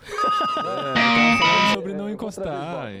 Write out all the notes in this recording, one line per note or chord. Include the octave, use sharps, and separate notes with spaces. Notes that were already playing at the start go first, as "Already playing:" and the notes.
D#6
A#2 A#6 D7
C#7 E7
G#3 B5 C#7